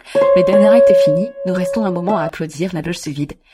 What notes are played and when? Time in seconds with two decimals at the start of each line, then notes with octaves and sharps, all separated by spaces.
0.15 C#5
0.21 C5
0.53 C#5
2.09 E5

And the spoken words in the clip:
Le dernier acte est fini, nous restons un moment à applaudir, la loge se vide.